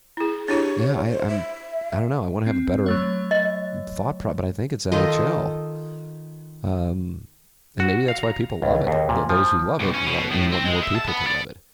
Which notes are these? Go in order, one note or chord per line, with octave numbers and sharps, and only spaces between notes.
E4 G#4
D4 E4 G4 C#5
C5
E5
C4
F#3 A3 C#5
D#5
D#3 F4 A4 D#5
F#4
F5
A#5
C#2
D#2
A#2
F3
B1
C#4
B2
A2
C4
G#3
E5
A5
B3
D5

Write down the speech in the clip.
yeah, I, I'm. I don't know. I want to have a better thought, but I think it's NHL. Um, and maybe that's why people love it. Th- those who love it love it and want more people to love it.